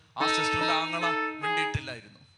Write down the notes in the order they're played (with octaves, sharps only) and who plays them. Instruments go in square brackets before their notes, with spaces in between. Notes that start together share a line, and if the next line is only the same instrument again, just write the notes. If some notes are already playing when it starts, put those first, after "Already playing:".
[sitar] D#4 [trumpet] A4
[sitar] D#4
[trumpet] A4
G#4